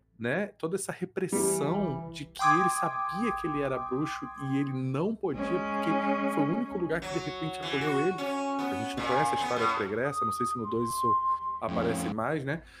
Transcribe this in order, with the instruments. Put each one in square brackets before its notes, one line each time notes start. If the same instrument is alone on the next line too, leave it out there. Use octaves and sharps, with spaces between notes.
[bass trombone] E3 [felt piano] G3
[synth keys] G5 C6 D6 D#6 G#6
[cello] G#3 C#4
[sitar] F#3
E3
F#4
C#4
B3
A#2
B3
A2
[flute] D#6
C6
[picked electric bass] F2 A2 [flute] C#4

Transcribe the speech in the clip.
Né, toda essa repressão de que ele sabia que ele era bruxo e ele não podia, porque foi o único lugar que de repente acolheu ele. A gente não conhece a história pregressa, não sei se no 2 isso aparece mais, né?